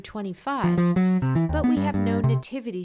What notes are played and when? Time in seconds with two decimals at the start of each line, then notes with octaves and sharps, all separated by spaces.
0.64 F3
0.78 F3
0.96 F#3
1.22 C3
1.35 E3
1.49 D#2
1.64 B3
1.77 G2
1.94 G2
2.24 C3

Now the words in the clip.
25, but we have no nativity